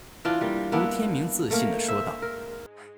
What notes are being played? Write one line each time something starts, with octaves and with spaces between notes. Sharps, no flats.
E3 D4 F4
G3 A#3
A#3 B3 D4 E4
A3 A#3 A#4
C5 E5
A#4